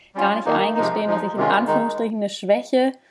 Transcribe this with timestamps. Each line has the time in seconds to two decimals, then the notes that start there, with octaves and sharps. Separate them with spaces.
0.15 G3 C#4 F4
0.46 D#3 A#3 D#4
0.75 C3 F3 G#3 D#4
1.07 F3 G#3 D#4
1.36 C3 D#3 G#3 C#4 F4
1.67 D#3 G#3 D#4